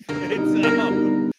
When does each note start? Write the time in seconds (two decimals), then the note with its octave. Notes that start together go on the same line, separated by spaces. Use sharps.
0.09 D3 A#3 A#4
0.36 G3 B3 D#4
0.63 D3 A#3 A#4
0.90 G3 B3 D#4